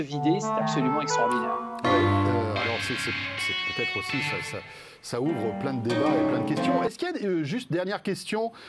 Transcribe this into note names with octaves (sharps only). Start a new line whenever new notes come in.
D3
A3
D#3
A4
B4
F#4
A#3
G2 D4 F4 C#6 B6
C#4 C5
F#4
D4 A4
G3 A#3
F#3 D#4
C#3 G3 A3
F3 A3 C4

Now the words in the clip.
vider. C'est absolument extraordinaire. Oui, euh, alors c'est peut-être aussi, ça, ça, ouvre plein de débats et plein de questions. Est-ce qu'il y a, euh, juste dernière question,